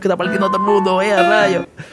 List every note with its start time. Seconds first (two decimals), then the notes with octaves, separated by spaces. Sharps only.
0.23 F3 A3 B4
0.43 C6
0.67 F#4 A5
1.17 F4
1.39 F2 C#3 F3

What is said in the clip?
que está partiendo a todo el mundo? Vaya rayo.